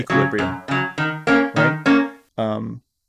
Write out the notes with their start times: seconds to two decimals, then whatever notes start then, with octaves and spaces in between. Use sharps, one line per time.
0.10 C#3 F#3
0.38 F#2
0.68 C#3 F#3
0.98 D#3
1.27 A#3 C#4
1.56 D#3
1.86 A#3 C#4